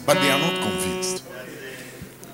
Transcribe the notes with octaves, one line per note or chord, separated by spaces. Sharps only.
F#3